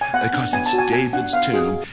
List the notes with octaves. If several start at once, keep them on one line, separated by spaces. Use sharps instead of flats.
G#5
B3 F#5
D4
B3 G#5
A5
F#4
G#5
B3 G#5
D4 F#5
B3 F5
F#4 G#4